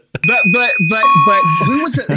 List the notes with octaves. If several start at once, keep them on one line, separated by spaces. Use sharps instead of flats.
D#7
C#6